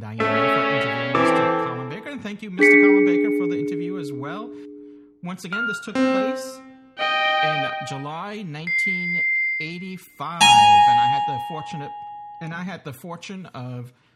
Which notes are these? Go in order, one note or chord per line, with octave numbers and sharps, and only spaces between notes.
C#3 G3 A3 C#4 E5
E3 C4 A4 D6
D4 G#4 B6 C#7
F6
C4
D#5 G5
C7
G#5 A#5